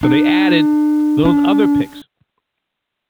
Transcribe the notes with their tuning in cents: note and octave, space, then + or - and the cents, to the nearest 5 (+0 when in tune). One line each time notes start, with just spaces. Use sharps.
D4 +40
D4 -30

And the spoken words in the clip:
So they added those other picks.